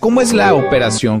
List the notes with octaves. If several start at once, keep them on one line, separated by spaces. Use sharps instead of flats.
E2
G2
G4
C#5
D#4
A2